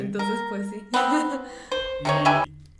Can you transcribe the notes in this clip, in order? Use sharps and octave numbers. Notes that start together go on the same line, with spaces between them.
A#4
B3 C4
C5
C3 D#4 C#5
G4 B4 E5 G#5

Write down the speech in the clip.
Entonces, pues sí. y